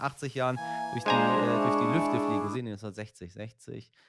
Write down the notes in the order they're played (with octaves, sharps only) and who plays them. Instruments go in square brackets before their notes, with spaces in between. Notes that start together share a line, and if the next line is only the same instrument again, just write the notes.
[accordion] E3 A#3 [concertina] G#5
[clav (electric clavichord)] G#3 G#5 A#5 [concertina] D4 [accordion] F4 [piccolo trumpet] C5
[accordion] E4 G#4 [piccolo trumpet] C#6